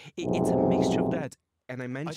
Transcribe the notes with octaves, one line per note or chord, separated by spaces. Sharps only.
B1 F2 G#2 C3